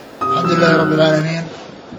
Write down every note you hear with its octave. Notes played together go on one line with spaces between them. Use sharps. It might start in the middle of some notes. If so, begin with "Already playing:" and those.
C3 D#6
F#3 E6
F#6
D#3 F6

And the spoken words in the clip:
الحمد لله رب العالمين.